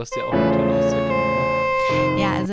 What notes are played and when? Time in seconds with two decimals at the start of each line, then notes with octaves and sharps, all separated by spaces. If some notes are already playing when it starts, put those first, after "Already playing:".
0.12 C5
0.32 E2 C#3 F3 A3 C#4 B4
0.51 C5
0.72 C#5
0.91 C#5
1.10 C5
1.89 F2 C3 D#3